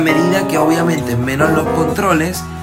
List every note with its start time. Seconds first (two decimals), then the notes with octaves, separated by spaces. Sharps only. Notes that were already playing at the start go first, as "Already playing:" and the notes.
0.09 C#3 G3 C#4 D#5 A#5
0.54 B3 E4 F#4 G4
0.84 B2
1.40 G2 E3 G#3 A3 F#4
1.63 C2 C3 A#3 B3